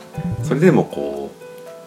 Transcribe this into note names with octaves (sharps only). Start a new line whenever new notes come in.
D#3
F3
A2
A#2
D#3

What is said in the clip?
それでもこう